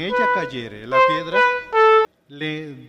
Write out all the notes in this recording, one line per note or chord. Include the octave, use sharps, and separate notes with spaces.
B4
C5
B4
A4